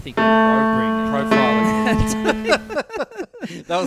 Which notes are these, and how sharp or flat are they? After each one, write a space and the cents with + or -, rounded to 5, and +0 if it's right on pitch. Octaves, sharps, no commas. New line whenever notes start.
A3 +10
A3 -20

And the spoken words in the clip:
think they'd pro- bring a profiling. they'll,